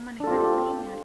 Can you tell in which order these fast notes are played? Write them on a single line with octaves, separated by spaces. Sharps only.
D4 A4 F4 C4 G4